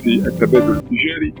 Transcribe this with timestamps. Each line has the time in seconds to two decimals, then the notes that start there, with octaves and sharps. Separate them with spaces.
0.04 G#3
0.09 G3
0.23 F3
0.37 E3
0.52 D#3 D4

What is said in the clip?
في التبادل التجاري